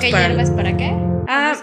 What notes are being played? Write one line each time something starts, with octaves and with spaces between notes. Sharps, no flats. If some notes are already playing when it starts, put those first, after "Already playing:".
Already playing: F2 F3 F4
D3 G#3 G#4
G#2 F4
F3 A3
C2
C3 G#3
A2
F3 A3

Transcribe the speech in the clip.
¿Qué para... para qué? Ah,